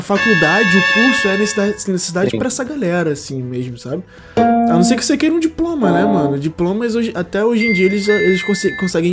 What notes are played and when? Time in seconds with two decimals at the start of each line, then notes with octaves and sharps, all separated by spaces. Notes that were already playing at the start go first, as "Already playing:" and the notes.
0.16 C#5 A5
4.37 A#3
5.83 F2 C#3 C#4 D4
7.61 C7
8.09 A6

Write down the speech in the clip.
faculdade, o curso é necessidade, necessidade para essa galera, assim mesmo, sabe? A não ser que você queira um diploma, né, mano? Diplomas, hoje, até hoje em dia, eles, eles conseguem